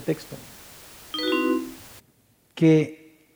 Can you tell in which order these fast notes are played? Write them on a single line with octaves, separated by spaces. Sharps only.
D#4 B4 F#4 E4 C4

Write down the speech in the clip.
texto, que